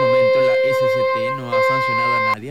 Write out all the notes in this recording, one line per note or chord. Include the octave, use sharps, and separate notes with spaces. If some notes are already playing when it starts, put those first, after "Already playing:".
Already playing: C5
C5